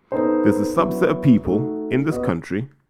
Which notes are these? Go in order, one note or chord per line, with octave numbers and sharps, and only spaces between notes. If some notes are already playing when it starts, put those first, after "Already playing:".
B3 D#4 A4 C5
F#3 B3 E4
A3 D#4 F#4
B3 F#4 B4 D#5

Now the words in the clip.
There's a subset of people in this country